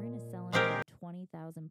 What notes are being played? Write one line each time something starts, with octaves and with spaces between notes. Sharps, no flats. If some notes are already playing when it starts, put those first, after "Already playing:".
Already playing: A#2 G#3
A#2 G#3 C4 G4 A#4